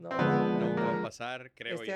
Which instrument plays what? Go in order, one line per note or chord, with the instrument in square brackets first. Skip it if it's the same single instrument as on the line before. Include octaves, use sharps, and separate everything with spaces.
[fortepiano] C4
[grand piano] D3 F3 G#3 [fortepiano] B3
[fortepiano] A#3